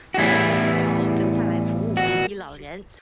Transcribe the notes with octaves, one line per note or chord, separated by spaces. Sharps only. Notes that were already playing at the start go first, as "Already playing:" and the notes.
F#4
A2 E3 G3 B3 E4
F#4